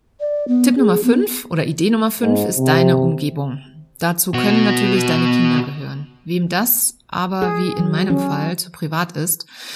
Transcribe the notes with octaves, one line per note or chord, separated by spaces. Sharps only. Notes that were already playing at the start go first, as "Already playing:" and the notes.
D5
B3
G#4
B3
G#2
C3
B2 F#4
G#4
F#3
C#4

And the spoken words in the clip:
Tipp Nummer 5 oder Idee Nummer 5 ist deine Umgebung. Dazu können natürlich deine Kinder gehören. Wem das aber wie in meinem Fall zu privat ist,